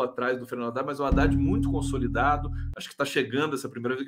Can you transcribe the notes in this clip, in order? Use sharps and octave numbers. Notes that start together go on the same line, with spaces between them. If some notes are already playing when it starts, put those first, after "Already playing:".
E1 C#4